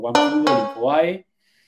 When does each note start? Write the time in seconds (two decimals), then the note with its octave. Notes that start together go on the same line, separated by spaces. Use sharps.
0.15 D4
0.47 C#4